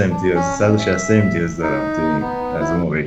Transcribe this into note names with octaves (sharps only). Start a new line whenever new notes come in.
D4
C#4
F2
E5
D#4
B3
E4